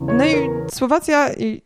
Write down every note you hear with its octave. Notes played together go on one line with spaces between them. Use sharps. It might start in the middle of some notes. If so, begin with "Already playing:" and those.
Already playing: E2 C#3 E3
C#5
A#4